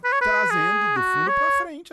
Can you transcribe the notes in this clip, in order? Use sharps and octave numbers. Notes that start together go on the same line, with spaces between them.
B4
C#5
B4
G#4
F#4
C#5